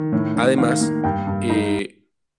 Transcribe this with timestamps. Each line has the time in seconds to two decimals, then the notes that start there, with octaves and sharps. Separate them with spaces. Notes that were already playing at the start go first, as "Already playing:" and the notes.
Already playing: D#3
0.12 A2
0.36 A2
0.58 D#3 F5
0.81 A#3
1.04 G2 G5
1.27 G2
1.49 D#4 A#5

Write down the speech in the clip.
Además, eh,